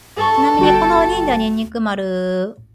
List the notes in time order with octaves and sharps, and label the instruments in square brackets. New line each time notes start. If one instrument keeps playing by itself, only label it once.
[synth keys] G2 C#6 [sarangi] A4
[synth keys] G1 F#4 G5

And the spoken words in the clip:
ちなみにこの忍者ニンニク丸